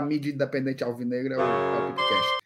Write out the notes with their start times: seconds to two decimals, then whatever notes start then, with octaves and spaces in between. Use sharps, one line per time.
1.38 F#2 C#3
1.98 C5 D5 C6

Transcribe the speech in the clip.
mídia independente alvinegra é o, é o Pipicast.